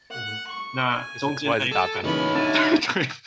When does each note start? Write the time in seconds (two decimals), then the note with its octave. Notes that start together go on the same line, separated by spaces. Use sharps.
0.10 F#5
0.47 C#6
0.91 G#5
1.72 A4
2.04 A#2 C#3 E3 C#4 D#4 C#5 B5
2.35 D3 E5 G#5 A6 E7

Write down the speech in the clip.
嗯哼。那中间那一打中距离，对